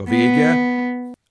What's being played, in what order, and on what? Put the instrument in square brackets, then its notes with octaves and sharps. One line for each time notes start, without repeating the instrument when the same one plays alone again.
[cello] B3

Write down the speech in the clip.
a vége,